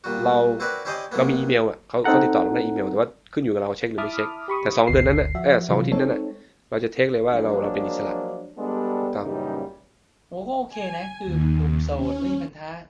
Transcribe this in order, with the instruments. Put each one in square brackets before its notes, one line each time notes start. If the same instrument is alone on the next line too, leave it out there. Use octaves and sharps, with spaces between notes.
[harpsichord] A#2 G3 F#4
C4 E4 F#4 A#4 B4 D5
C#4 E4 G4 C5 D5 D#5
C3 F#3 G#3 A#3 B3
[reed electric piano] C4 D#4 A4 F#5 A#5
[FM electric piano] E4 A5 B5 D6 D#6 F6
G4 B5 C#6 D#6
G1 D2 C7
F3 F#4 E5
C3 E3 F#3 F4
G#3 C4 D#4 A4 C#5
[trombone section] F3 F#3 G#3 A#3 D4
G3 G#3 B3 D4 G4 A4
F#2 A#2 C#3 E3 G3 D#4
[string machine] G#5
D#2
C#4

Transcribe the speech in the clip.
เราเรามีอีเมลอะเขาเขาติดต่อเราในอีเมล แต่ว่าขึ้นอยู่กับเราเช็คหรือไม่เช็คแต่สองเดือนนั้นน่ะเออสองอาทิตย์นั้นน่ะเราจะเทคเลยว่าเราเราเป็นอิสระถูกต้องโอ้ก็โอเคนะ คือหนุ่มโสดไม่มีพันธะ